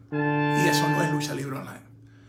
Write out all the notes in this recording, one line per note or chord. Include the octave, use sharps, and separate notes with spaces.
D3 F4 G5 A5